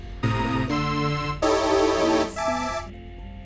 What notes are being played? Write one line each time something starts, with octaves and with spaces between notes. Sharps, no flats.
A2 C3 A#5 D#6
D3 C6 E6 E7
D#4 E4 G4 A4 C#5 D#5
E5 G#5 A5 D6